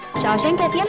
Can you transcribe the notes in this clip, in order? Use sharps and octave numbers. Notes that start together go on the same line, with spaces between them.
C2 C3 D#3 G#3 C6
B5
C6
C6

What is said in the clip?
शौशन कहती है,